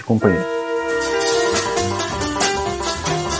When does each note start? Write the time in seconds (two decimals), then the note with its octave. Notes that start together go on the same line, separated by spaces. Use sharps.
0.22 E4 A#4